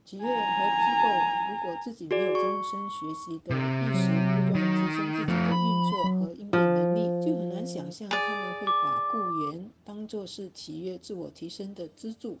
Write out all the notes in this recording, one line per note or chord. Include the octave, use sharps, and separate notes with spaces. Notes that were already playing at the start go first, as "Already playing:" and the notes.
G#5 A#5
F#4 G#4 D5
C#6
C3
F#3
D#3
F3 A3 F4
B5
F#3
F3
G#4 D5
D6